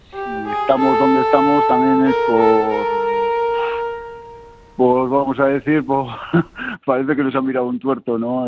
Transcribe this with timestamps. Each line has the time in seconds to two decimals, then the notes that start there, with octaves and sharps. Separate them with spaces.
0.15 G4
0.47 G#4
0.79 A4
2.07 A#4
2.39 A4
2.71 A#4